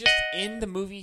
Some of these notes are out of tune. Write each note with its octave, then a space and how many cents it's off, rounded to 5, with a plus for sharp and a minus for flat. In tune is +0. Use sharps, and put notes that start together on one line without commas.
D#5 +0 F#5 +0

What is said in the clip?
just in the movie